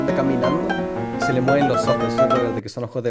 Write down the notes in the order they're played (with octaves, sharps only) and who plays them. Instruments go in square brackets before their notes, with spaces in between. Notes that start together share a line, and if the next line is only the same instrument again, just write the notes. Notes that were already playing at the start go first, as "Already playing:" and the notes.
Already playing: [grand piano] G#3 E4
F#3
B3
[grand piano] F#3 [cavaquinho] C6
[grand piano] E4
[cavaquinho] G5
[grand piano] F#3
A#2
C4
[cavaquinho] F5
[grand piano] F3
[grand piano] A3 [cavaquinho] F5
[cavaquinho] F#5
[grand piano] A#2
[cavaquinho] E5
[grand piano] A#2 [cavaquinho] D5
[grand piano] A#2 [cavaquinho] D#5
[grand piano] C4 [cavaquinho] E5
[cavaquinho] E5
[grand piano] C4 [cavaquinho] D#5